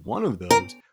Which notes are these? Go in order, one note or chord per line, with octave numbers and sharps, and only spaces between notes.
A#4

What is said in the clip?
one of those,